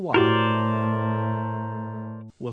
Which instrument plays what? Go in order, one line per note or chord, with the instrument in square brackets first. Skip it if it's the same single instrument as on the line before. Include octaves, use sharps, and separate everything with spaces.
[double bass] A2 A3 [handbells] E4 F#4 G4 [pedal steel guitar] A#4 C5 D5